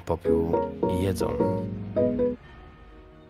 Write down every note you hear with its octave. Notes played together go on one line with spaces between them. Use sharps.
E2 C#3 G#3 G#4 B4
A#4 C#5
A#1 A#2 F#3 A#4 C#5
A#4
B4
A#1 G#2 F#3 A#4 C#5
B1 B2 G#3 B4 D#5
B4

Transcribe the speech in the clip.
popiół jedzą.